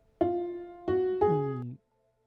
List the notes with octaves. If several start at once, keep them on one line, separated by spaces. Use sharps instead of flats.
F4
F#4
G#4